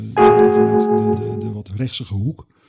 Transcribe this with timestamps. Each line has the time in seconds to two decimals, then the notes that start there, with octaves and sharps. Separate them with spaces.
0.17 A3 F#4 G#4 G#5